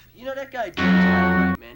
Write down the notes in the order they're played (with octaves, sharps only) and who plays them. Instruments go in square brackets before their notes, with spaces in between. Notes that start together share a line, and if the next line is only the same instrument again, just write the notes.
[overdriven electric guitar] F2 [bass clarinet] F#3 [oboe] F#4